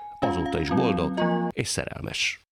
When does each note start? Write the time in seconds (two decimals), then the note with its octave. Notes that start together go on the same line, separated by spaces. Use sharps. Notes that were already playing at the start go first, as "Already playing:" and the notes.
Already playing: G#5
0.22 G#3 C#4 F4 F5
0.46 F5
0.69 F#3 C4 F4
1.17 F3 A#3 F4 D#5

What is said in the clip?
azóta is boldog és szerelmes.